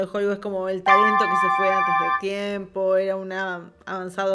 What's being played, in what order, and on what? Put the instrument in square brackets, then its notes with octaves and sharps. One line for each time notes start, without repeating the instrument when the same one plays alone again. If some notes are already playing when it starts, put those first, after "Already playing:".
[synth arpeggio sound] G5 C6 D6 A6